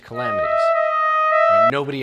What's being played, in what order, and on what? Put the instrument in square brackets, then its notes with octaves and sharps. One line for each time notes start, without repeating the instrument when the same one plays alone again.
[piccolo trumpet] D#5
E5
D#5
E5